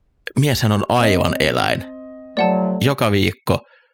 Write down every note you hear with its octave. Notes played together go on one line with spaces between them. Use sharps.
C4 D#5
C3 F3 F#3 A3 D5 F#5 A5